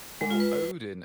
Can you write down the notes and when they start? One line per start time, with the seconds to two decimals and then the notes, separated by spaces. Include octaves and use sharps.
0.21 G#3
0.31 F4
0.40 B4